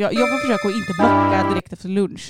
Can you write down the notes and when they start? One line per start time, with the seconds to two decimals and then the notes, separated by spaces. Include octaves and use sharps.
0.16 D5 D#6 E6 A6 C7 D7
0.99 G2 D4 E4 G4 D#5 B5 C6 F6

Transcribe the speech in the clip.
Jag, jag får försöka att inte mocka direkt efter lunch.